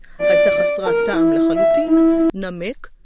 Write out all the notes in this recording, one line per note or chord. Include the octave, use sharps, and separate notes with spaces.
D5
A#4
E4
E5
E4